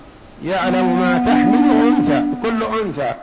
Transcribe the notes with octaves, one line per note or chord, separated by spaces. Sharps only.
B3
D4